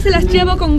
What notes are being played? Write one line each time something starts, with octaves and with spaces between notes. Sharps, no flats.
F#3
F#3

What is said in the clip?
se las llevo con